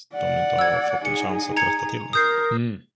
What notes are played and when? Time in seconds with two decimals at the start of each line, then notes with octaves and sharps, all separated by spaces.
0.14 D5 F#5
0.59 E6 G#6
1.05 D#4 G#4 C#7
1.57 A#5 G#6 C#7
2.13 A#4 D#6 G6 C7